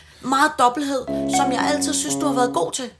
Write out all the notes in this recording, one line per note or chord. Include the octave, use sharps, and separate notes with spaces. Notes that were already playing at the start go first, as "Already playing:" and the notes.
C#2 E5
F#5
F#2
C#3